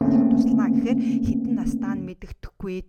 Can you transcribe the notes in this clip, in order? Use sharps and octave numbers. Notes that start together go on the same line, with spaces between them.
D3 A3 A#3 C4 C#4